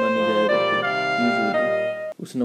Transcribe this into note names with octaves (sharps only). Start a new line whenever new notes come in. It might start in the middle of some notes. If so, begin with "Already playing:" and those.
Already playing: C5
G#2 F3
A#2 G3 D5
C3 D#3 G3 F5
C3 G3
A#2 G3 D#5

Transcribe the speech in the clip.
मानी जाया करती यूजुअली उसने